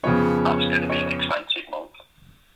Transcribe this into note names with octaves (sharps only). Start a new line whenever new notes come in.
F2 C#3 F3 B3 C#5
C#5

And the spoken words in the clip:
That's going to be an expensive month